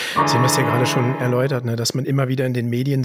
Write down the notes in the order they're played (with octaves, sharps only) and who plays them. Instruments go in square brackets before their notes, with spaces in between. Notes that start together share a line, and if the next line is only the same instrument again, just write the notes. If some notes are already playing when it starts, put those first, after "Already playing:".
[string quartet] D3 E3 G#3 [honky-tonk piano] A#5 C#6 D6